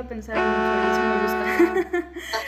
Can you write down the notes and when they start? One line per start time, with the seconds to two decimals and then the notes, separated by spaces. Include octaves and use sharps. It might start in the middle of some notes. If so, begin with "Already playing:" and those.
0.34 A3 F#4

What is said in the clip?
a pensar mucho y eso me gusta.